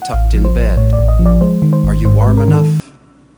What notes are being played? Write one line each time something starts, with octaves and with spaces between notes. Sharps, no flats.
F#5
A1 F5
F3
C5
A1
A2 C#5
D5
A1
D#5
F3
D5
G#3 C5
D#3
C5
G#1
G#2 C5
B4
G#3
A#4
D#3
A4